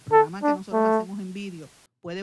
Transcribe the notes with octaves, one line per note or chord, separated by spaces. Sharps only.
A4
D4
A3